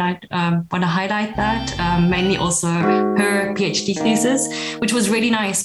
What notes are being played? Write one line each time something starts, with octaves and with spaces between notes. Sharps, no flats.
C2 G5 A5
F#1
B1 E2 F#3 G5 F#6
G#2 F#4
D#3 A#3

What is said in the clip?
I um, want to highlight that um, mainly also her PhD thesis, which was really nice